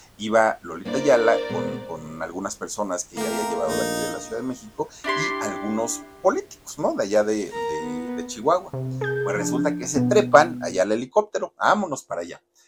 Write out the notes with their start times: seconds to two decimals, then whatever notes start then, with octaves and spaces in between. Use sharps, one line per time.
0.85 A#3 D4 E4 A#4 C5 D5
1.49 B2 G#3 C4
3.17 A3 A#3 G4 A#4
3.68 A#1 D#4
5.04 D4 E4 G4 C6
7.51 A#4 A#5
7.81 B3
8.73 C3
9.01 G#4 G6
9.36 F3 D4
9.96 B2 B3